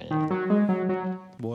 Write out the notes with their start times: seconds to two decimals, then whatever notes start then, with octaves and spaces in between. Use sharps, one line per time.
0.11 D#3
0.31 F#3
0.50 G#3
0.69 F#3
0.89 F#3